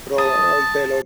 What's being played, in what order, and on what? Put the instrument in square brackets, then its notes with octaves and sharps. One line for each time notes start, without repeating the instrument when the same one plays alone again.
[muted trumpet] A5 [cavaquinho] D#6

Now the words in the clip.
Pro, el de